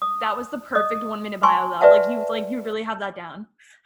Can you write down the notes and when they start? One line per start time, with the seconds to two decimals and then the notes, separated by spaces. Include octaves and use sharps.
0.02 D#6
0.75 D#5 D#6
1.43 G#5 A5 C6 C#6
1.81 B4 D5 E5 F#5 A5